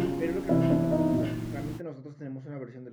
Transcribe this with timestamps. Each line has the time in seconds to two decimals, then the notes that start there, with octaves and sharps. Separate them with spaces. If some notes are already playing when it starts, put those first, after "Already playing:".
Already playing: C#3 F#3 F4
0.49 C3 E3 E4
0.70 D4
0.91 D#4
1.12 A#2 F#3